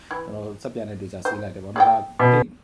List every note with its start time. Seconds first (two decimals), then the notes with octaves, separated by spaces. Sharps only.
0.11 E3
1.25 C5
1.76 G#4 A4 G5
2.19 B2